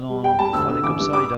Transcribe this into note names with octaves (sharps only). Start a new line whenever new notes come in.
G3
G3 G5
G3 A5
D2 E6
D3 E6
A1 D6
G2
G3 D6